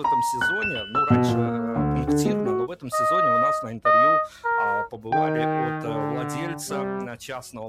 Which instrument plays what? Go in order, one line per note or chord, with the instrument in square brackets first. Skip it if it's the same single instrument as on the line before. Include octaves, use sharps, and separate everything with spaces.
[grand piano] A#5
F#6
E7
F#7
E6
B2
A#2
A#3
D2
D3
G#3
F#4
[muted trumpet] D#5
D#5
A#4
[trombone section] D#3 [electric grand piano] G5
[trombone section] D3
C3 G3